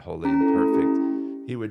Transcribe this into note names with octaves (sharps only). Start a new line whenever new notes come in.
C#4 A#5
E4 A4
A3
C#4 E4 G4